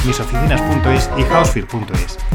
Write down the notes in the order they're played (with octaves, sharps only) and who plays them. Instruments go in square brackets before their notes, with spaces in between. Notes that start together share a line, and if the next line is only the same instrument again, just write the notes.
[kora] G#4
[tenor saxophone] A#3
[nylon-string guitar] D#3 E3 G#5 [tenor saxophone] D#4 [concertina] A#5
[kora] C#3 F3 F4 [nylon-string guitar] F#5
[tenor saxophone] G#3 [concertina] B4
[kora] G#3 A3 [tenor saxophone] B3 [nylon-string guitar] E4 C5 C#5 [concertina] F4 B5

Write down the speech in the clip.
misoficinas.es y housefear.es